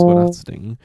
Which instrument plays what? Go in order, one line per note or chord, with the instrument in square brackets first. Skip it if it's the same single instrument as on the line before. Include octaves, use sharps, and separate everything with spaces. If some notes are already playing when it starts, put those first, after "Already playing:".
Already playing: [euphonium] F3